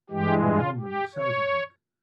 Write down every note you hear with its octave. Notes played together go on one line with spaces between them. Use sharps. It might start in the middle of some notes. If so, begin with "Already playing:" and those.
G2 E3 G#3 G4
F4
G4
C#5